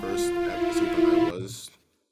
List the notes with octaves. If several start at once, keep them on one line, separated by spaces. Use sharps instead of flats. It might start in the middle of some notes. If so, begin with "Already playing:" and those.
Already playing: F4
E4